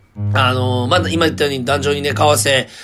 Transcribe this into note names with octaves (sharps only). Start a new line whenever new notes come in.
G#2
G#2
F#2
F#2
G#2